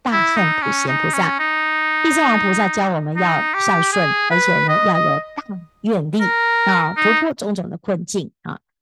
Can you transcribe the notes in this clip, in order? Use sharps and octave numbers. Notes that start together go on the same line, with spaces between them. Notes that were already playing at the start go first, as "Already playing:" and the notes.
E4
D#4
C#4
D#4
C#4
D#4
D#4
G4
G#4
B4
D#5
D#5
A#4
D#4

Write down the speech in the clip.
大恨普贤菩萨，地藏王菩萨教我们要孝顺，而且呢要有大愿力啊，突破种种的困境啊。